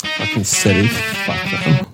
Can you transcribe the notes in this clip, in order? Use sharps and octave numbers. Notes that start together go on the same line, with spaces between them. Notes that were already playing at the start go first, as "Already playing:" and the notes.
D#4
D#4
F#3
A3
A#3
A#3
A3
G3
F#3
G3
F#3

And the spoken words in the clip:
Fucking City. Fuck them.